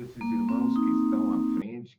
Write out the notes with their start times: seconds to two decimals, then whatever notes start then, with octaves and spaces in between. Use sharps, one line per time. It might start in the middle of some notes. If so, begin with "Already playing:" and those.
0.21 A#3
0.49 C4
0.76 D#4